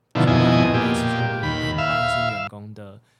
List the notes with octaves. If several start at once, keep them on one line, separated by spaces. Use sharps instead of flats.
B2 D3 D#3 F3 E4
F2 B2 E4 D#5 G#5
A#2 G4
D#2 B5
E5 F5